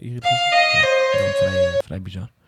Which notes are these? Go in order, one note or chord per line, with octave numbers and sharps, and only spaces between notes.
F5
D#5
C5
C#5